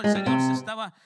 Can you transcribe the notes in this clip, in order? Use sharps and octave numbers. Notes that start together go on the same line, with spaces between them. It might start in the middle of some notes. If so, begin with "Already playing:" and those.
G#3
G3
C3